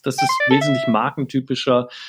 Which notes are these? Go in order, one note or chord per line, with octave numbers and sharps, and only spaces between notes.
G5
C6
D5
A4
E5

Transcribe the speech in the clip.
dass es wesentlich markentypischer